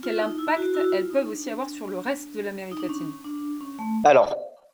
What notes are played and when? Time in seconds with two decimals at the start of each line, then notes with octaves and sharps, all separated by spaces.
0.03 F4
0.21 D#4
0.39 E4
0.57 E4 F#4
0.74 E4 F#4
0.92 F4
1.10 D#4
1.28 D4
2.71 D#4
2.80 D4
2.89 C#4
3.24 D4
3.61 C#4
3.79 A3